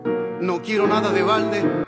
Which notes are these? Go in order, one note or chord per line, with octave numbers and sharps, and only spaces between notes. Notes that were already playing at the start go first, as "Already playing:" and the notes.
A#2 F#3 A#3 A#4
G4
A2 F#3 A3 G#4
G4
E4
D3 F3 A#3 D#4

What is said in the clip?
No quiero nada de balde